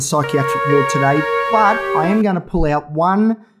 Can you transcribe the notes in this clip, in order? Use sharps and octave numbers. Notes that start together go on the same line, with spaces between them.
A#4 C#5
A#4
A#4
G4
E4